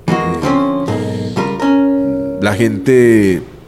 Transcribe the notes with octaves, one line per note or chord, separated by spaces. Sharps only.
E3 G#3 A#3 F#4
D3 F3 C4 C#4
B1 G#2 A#3
C#2 G3 F4 A#4
C#4 A#4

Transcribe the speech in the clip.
eh, la gente